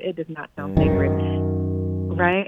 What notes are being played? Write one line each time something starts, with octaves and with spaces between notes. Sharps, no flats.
F#2 D#3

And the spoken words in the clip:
It does not sound mm-hmm. sacred, right?